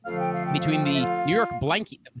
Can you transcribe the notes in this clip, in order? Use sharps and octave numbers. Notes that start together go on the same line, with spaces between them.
F2 D3 F3 A3 F5
G5
F5
G5
F5
G5
F4 F5
E5
F4 F5